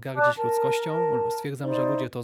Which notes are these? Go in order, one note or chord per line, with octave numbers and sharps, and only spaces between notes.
D5 A5 D6 F#6
A#4 A5
D#4 E4 C5 D5